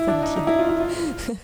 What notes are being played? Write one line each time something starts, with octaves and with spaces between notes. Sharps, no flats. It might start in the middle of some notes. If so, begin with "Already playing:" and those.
Already playing: E4
D4
D#4
D#4
E4
F4
E4
F4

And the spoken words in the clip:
von dir.